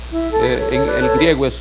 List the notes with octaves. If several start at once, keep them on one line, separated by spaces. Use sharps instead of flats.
E4
A4
B4
A4 C#5
A4 C#5
B4 D5
A4 C#5
B4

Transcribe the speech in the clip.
eh, en el griego es,